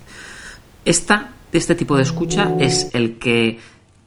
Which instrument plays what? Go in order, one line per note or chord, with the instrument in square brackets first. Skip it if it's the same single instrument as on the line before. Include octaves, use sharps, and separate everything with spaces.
[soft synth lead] E3
[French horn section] D3 F3 F#4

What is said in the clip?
Esta, este tipo de escucha es el que